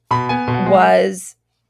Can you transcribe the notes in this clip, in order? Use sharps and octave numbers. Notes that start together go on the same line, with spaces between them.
B2 B5
B3 G#5
B2
F#5
G#3
F5